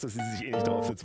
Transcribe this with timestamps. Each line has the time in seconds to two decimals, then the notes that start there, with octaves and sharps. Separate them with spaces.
0.19 F#5
0.53 G#2 A#3 A4 A#4 D5 F5